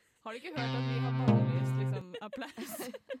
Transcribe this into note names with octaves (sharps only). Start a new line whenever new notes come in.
C3
A#2 G#3